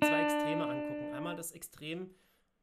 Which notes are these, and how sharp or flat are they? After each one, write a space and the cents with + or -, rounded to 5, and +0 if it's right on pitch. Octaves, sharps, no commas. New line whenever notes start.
D4 +20